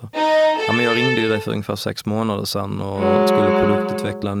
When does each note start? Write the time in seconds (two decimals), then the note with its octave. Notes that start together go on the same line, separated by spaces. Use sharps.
0.15 D#4
0.57 A4
2.96 F#3 G#3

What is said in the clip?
Och, ja, men jag ringde ju dig för ungefär sex månader sedan och skulle produktutveckla en